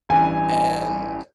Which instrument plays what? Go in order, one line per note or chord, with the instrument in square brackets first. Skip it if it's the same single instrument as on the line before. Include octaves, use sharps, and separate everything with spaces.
[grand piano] A1 G2 E3 G3 [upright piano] G#5